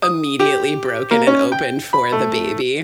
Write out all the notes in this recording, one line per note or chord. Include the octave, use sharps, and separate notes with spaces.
D#6
G4
A#3
C#4
G5
B5
A3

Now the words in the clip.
immediately broken and opened for the baby.